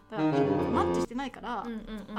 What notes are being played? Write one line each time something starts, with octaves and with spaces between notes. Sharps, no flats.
D#3
C#3
G2
F2
F2